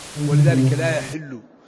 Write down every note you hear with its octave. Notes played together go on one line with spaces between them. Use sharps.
D3
D3
C3